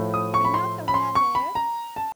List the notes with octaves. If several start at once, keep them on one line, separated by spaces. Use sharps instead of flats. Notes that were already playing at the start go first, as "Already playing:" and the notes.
Already playing: A2 F3 A3
D#6
C#6
B5
C6
B5
C6
C#6
B5
A#5
A5